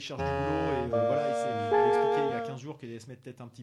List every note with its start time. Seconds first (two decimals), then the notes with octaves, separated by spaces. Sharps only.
0.19 E2 C#3
0.93 A#3 D5
1.71 G#4 G#5 A5